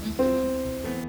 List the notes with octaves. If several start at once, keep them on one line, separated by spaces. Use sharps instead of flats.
C4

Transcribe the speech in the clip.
Uhum.